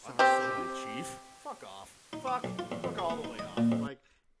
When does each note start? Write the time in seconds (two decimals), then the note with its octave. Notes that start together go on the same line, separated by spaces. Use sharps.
0.19 C4 G4
2.13 D#4
2.27 D6
2.44 B1
2.59 F4
2.72 E2
2.84 F2
2.98 G#4
3.10 B3
3.24 D#4
3.39 D#5
3.57 A#2
3.72 F2